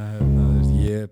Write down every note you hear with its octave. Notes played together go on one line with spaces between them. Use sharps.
C#2